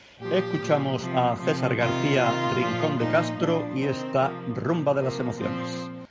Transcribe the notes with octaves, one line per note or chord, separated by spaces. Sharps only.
A#2 F3 G4
A#2 F3
C3 F3
C3 F3
C3 D#3 F4
C3 D#3
A#2 F3
A#2 F3 D#4
A#2 F3 D4
C3 D#3 C4
C3 F3 A#3
A#2 F3
C3 F3 A#3
A#2 F3 C4